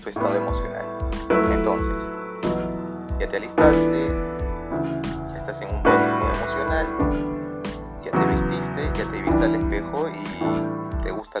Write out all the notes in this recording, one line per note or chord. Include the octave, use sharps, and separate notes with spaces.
A2 G3 B3
F#3 A3 E4 B4
E2 B2 F#3 B3 E4
E3 B3 D4 A4 D5
D2 C#3 E3
A2 G3 D4 F#4 B4
E2 D3 G3 B3 D4
E2 C#3 F#3 B3 F#4
E3 G3 D4
A2 E3 G3 D4 A4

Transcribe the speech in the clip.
tu estado emocional. Entonces, ya te alistaste, ya estás en un buen estado emocional, ya te vestiste, ya te viste al espejo y te gusta